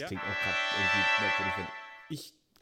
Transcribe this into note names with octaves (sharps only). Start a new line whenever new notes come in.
D4 E4 C#5 E5 G5 A5